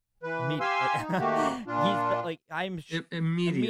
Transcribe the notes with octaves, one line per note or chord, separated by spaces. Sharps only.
E3 B4
G4 F5 G#5 C6 E6
D#4
D#3 A3 A#3 F#4 G4
A#2 D4 F4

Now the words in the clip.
immediately, like he's the- like I'm sh- It immediately.